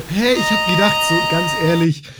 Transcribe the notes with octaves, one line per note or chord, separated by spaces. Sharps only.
D#5 A#5